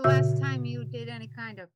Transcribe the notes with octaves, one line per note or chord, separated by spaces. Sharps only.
A#2 C#3 F#4 E5 E6 G6